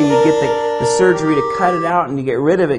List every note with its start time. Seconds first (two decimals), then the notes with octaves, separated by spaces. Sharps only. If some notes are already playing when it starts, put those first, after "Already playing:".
Already playing: D4
0.10 A#4
0.44 A#4
0.77 A#4
1.11 G4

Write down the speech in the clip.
You get the, the surgery to cut it out and you get rid of it